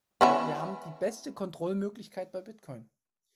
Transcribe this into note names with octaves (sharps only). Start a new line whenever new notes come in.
B3 C#4 E4